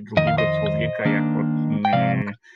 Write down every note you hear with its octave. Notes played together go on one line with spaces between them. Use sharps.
F2 D#3 D#5
F5
C5 D#5
D#3 A#3 D4
G5
C3 F3 C4 D5 F5